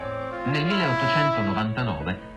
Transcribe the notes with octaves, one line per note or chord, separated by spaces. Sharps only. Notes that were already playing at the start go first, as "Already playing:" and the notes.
Already playing: C4
F4
E4